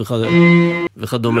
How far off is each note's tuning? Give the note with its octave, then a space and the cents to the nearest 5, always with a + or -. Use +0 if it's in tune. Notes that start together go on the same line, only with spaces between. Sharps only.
F3 -30